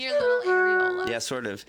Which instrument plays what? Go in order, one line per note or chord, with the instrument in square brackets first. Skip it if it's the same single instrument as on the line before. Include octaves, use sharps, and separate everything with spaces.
[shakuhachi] D5
B4
F#4